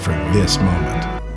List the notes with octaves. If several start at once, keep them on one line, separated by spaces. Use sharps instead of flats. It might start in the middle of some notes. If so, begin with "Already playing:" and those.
Already playing: A2 E3
F#3 D4
A2 E3
D3 B3
A2
E3
F#4
E3
F#3